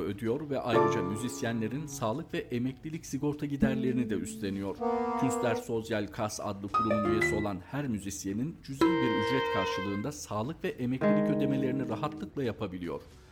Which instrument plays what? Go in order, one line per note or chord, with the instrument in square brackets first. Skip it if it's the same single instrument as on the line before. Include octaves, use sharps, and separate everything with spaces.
[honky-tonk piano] C#3 D6 [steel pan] F4 A4 D5
[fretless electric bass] A3
[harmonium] A#3 B3
[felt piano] D#6
[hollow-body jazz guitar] D5
D#2 F4
[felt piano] B6
[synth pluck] E4 [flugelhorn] A#4 [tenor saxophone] C5
[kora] D#3 G#3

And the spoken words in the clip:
ödüyor ve ayrıca müzisyenlerin sağlık ve emeklilik sigorta giderlerini de üstleniyor. Künstler Sosyal Kas adlı kurumun üyesi olan her müzisyenin cüzi bir ücret karşılığında sağlık ve emeklilik ödemelerini rahatlıkla yapabiliyor.